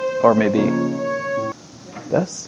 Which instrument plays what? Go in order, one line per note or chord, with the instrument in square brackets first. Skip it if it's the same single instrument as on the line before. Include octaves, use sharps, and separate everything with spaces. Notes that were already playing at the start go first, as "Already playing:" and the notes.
Already playing: [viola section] C5
[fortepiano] C#3 F3 A#3 D#4 [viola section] C#5
[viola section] C#5
[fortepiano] A2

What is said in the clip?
Or maybe this?